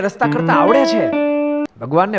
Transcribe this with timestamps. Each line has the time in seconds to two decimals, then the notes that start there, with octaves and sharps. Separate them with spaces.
0.24 D3
0.38 E3
0.53 D4
0.68 E4
1.13 D4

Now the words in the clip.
રસ્તા કરતા આવડે છે. ભગવાનને